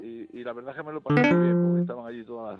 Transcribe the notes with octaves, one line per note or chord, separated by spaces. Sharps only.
D3
B3
D4
F3